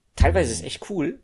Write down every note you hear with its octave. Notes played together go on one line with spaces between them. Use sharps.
E2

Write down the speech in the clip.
teilweise ist echt cool.